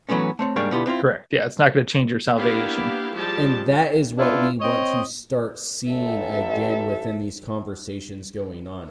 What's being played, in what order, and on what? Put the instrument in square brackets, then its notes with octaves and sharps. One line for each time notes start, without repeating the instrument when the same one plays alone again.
[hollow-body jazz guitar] E3 F#3 A3 B3 C#4
A3 C4 C#5
G#2 G3 A#3 D4 C#5 B5
B2 D3 B3 E4 F4 G4
B3 C4 E4 F4
[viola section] A#3 B3 D4 E4 G4 F5
F3 G3 G#3 G4 A5
[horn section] B3 D4 E4 F4
C4 C#5 D#5
[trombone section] A1 [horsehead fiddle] A4 E5